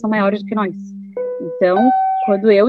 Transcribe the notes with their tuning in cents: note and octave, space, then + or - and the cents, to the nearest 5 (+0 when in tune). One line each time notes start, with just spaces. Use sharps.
G3 +15
B4 +15
G5 -45